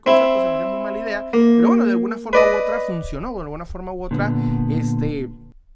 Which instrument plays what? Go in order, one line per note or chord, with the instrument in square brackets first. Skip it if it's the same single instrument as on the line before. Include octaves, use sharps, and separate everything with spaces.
[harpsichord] C4 E4
A#3
B4 D5 D#5
[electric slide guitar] A#2 D3 B3